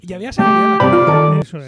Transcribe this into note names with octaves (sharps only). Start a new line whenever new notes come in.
A3 G4
G2 C3 D5 B5
F4
D#3 A4